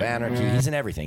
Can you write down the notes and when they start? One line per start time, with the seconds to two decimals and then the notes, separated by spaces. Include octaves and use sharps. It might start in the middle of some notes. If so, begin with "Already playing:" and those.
Already playing: A2 E3
0.25 B2 B3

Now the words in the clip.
Anarchy. He's in everything.